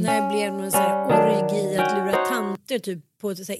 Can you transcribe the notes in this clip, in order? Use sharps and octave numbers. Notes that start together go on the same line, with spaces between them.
C#4
G3 C#4 F#5
D#3 F#3 D4
C#4 F#4 G5
D#4 F#4 C5 C#5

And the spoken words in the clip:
när det blev någon så här, orgie i att lura tanter typ på så här,